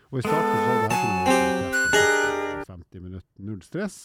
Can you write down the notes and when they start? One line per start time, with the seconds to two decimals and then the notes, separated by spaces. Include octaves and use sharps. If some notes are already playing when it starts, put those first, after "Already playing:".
0.25 G#3 B3 A4
0.91 F#3 F#4 G#5 A5
1.26 C4 G4
1.73 F#6
1.93 D4 G4 G#4 A#4 D#5